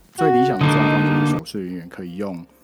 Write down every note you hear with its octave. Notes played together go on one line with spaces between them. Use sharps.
F#4
D3 A#3 D#4
D#4